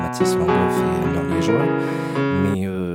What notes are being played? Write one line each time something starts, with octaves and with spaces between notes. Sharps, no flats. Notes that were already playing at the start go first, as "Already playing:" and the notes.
Already playing: B2
F#3 F#4
B2 G#4
F#3
C#3
E3
A#4
C#3 G#4
E3
C#3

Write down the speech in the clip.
Mathias Langhoff et Anne-Laure Liégeois. Mais